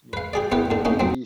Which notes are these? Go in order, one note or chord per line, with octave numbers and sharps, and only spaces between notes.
B4 F5
G4 G#4 D5
B3 E4 G4 A#4 B4
D#2 D3
A3 A#3 C#4 D#4
F#3 C4